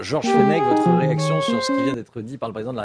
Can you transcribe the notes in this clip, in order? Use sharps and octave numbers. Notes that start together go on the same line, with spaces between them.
A#3 G4
A#3
G#3
G#4
D#4
F3
D#3
C#5
A#3 C5
C#4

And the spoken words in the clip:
Georges Fenech, votre réaction sur ce qui vient d'être dit par le président de la